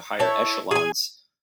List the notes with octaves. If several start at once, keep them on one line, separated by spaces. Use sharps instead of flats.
E4 A4 C#5
G#4 G#5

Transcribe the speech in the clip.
higher echelons